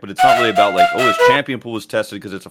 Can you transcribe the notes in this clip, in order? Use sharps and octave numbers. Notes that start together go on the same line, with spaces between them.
F#5
F5
E5
F5
F5
E5
B4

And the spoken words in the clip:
But it's not really about like oh his champion pool was tested because it's a